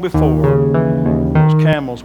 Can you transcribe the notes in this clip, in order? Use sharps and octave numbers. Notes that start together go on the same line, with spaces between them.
D#2
C#3
E3
D#2
D#3